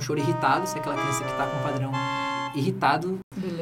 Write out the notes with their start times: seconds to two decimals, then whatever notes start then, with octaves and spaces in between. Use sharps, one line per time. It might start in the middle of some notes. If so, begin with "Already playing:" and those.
0.17 D#4
0.96 E4 G#4 D6
1.21 C3 D5
1.93 C#4 A5 C6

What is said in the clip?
choro irritado, se é aquela criança que está com um padrão irritado.